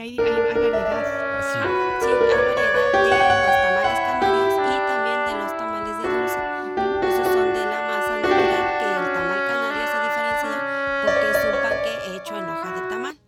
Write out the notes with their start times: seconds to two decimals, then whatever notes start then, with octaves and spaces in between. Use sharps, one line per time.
0.18 D4 A#4
0.37 A#4
0.55 D4 A#4
0.73 E5
0.85 E5
0.92 C#4 D5
1.64 F#4 B4
2.02 A#4 D5
2.11 B4
2.21 A#4
2.31 C#5
2.38 B4 D5
2.57 C#5
2.74 B4 C#5
2.94 G4
3.12 F#5
3.20 G5
3.30 F#5
3.48 G5
3.84 E4 F#5
4.21 E4 G4
4.58 D4
5.30 E4
6.03 D4 F#4
6.77 D4 G4
7.02 F#4
7.26 F#4
8.24 D4 F#4
8.31 G4
8.38 F#4
8.61 D4
8.97 C#4
9.70 D4
10.43 C#4
11.07 D5
11.16 C#5
11.35 D5
11.53 C#5
11.71 D5
12.26 E4
12.63 F#4